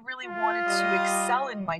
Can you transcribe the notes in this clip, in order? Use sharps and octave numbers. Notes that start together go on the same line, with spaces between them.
F4
G3 D#5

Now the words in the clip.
really wanted to excel in my